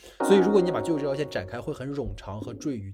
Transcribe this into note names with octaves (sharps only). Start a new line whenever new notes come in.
C4 C#4 D#4 F#4 A#4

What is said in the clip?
所以如果你把舅舅这条线展开，会很冗长和赘余。